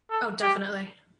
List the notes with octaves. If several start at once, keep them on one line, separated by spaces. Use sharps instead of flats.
A4
G4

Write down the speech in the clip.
Oh, definitely.